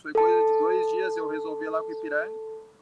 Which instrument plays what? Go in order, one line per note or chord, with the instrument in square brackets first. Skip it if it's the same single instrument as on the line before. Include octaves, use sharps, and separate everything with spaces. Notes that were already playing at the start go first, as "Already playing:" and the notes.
[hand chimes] A4 A5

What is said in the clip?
Foi coisa de dois dias eu resolvi lá com o Ipiranga.